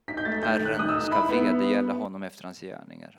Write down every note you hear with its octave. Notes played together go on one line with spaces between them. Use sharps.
D#4 B6
G6
A3 A6
A3 G6
D#3
F#6
D#4 D#6
E6
D#4
E4 B5
B3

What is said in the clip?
Herren ska vedergälla honom efter hans gärningar.